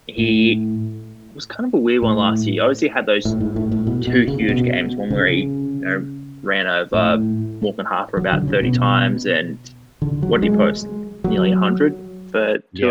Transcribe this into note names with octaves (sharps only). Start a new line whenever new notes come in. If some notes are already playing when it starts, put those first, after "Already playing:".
A2
A2
A2
G#2
A2
A2
B2
B2
C#3
B2
C#3
A2
F#3
D3
C#3
B2
D3
F#3
G#3
F#3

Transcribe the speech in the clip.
He was kind of a weird one last year. He obviously had those two huge games. One where he you know ran over Morgan Harper about thirty times, and what did he post? Nearly 100 for two Yeah.